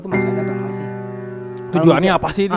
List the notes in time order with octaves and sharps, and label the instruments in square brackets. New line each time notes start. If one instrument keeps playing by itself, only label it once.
[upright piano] B2 G3 C7